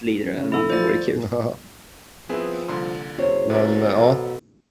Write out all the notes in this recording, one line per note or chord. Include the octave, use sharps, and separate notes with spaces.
F#2
C#3
F1 E4 A4
F3 C5 D5 A6
F3 B3 C4 E4 G#4 B4 E5
C2 A#2 D3 C6
F#1 C3 C5 C#5
F#2 A#2 A#3 B4
A1 B2 F#3 A4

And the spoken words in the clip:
leader eller någonting vore kul. Men ja.